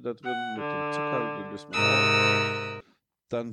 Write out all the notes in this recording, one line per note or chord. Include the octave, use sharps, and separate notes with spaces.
F#5
D3
G#2 C3 A#4 D#6 E6 F#6